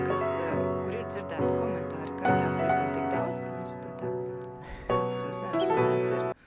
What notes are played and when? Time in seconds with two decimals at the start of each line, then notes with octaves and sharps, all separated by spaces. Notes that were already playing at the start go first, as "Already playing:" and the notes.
Already playing: F#2 C#3 F#3 B3 F#4
0.10 C#5
0.21 E5
0.50 F#2 C#3 F#3 B3
1.38 F#2 C#3 F#3 B3
2.25 F#2 C#3 F#3 B3 F#5
2.59 E5
2.69 F#5
3.13 B2 F#3 B3 E5
4.02 B2 F#3 B3
4.89 B2 F#3 B3 C#5
5.53 E4
5.61 F#4
5.70 A4
5.77 B2 F#3 B3 B4